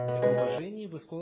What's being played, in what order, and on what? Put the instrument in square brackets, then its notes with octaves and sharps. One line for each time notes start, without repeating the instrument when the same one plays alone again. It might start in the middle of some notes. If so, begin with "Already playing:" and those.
Already playing: [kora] B2 F#4
B3
[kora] G#3 [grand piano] B4
[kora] C#4